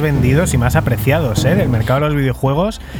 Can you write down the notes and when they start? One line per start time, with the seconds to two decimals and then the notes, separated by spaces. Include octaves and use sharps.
0.15 E2 G2 B2 D3
0.36 D#2
0.74 G#2
1.37 F2 A2 C3 D#3